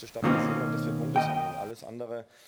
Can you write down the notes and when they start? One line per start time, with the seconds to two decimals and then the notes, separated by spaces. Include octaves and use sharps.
0.24 B2 D#3 A#3 C4 C#4
1.16 D#5 G5